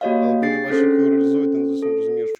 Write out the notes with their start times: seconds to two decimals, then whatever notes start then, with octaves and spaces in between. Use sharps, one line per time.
0.01 A#3 F#4 G4 C#5 D#5 F5
0.42 D4 G4 G#4 A6 C7
0.70 C4 C#4 A4 C5
1.82 A4